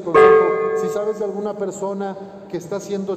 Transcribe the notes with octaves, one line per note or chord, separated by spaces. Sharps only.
G4 A4 D5 D#5 F#5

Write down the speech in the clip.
consejo, si sabes de alguna persona que está haciendo